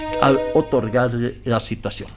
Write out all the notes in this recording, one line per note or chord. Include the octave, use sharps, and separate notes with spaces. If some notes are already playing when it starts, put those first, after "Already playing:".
Already playing: D#4
B4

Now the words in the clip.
al otorgarle la situación.